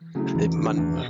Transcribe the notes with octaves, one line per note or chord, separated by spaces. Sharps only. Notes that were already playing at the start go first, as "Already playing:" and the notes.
Already playing: E3
C#3 F#3 A3 E4
E2 E3
D3 A3
E2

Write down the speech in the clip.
Äh, Man, Ja.